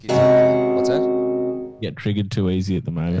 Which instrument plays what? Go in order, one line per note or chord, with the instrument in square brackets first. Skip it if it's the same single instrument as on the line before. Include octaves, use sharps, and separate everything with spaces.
[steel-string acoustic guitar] C3 D#3 G#3 C#4 F#4